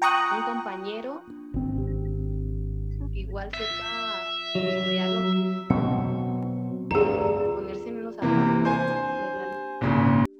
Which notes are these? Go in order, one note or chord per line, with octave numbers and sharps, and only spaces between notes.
G5 A#5 C#6 D#6 F#6
G#1 C4
E5
F#3
B2 F#3 C4 F5
D2 G2 G#4 A#5
C3 E3 A#3
C5 G#5
G#1 A#2 C#3